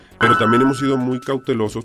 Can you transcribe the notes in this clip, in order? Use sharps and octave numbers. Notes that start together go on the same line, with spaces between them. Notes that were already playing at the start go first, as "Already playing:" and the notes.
E6 F#6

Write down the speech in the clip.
Pero también hemos sido muy cautelosos.